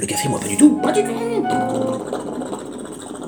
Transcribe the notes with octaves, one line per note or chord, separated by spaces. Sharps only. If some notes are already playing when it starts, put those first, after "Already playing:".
F#2 C#3 G#3 G#5
C#3 F3 A#3 F#5
A#2 F3 C4 F#5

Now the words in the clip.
le café? Moi, pas du tout. Pas du tout.